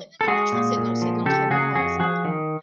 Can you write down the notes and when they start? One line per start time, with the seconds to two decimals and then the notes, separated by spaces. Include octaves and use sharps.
0.21 A4
0.27 G#3 F#4 G#4
0.52 A#2
0.77 A#2
1.02 F3
1.26 C#3 G4 A4
1.50 C#3 F#4 G#4
1.75 F2 F#4 G#4
2.00 F3 F#4 G#4
2.25 D#3